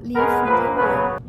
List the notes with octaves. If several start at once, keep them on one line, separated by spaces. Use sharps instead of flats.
C#3 G#3 B3 A#4
A#2 F3 A#3 B4
C#3 F#3 B3 B4